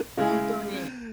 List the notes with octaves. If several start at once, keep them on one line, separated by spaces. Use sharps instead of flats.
C#3 G#3 E4 G#4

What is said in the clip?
本当に。